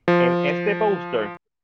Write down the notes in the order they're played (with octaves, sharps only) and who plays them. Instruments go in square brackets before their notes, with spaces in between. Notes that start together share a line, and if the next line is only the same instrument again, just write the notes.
[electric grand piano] F3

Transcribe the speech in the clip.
En este póster,